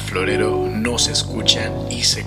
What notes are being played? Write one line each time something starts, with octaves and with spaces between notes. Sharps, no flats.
D4 F#4
D3
B2 E3 F#3 B3 C#4